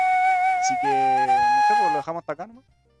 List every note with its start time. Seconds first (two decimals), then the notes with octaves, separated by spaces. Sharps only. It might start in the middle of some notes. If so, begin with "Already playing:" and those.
Already playing: F#5
0.85 G#5
0.92 G5
1.18 G#5
1.27 G5
1.37 G#5